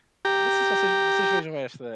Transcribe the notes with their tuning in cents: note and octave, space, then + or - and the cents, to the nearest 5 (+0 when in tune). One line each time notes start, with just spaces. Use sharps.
G4 +0 A#5 +0